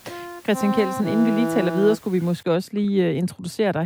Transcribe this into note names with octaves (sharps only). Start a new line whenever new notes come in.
F4
C4
E3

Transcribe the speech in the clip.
Christian Kjeldsen, inden vi lige taler videre, skulle vi måske også lige øh, introducere dig